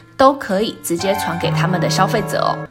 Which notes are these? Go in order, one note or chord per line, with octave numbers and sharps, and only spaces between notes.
F#2 F#5 G5 A5 C6
D3 D#3 G3 C#5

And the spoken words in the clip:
都可以直接传给他们的消费者哦。